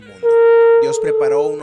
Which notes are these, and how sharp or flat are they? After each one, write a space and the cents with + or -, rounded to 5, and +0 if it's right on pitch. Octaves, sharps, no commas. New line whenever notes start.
A#4 -15
A4 -5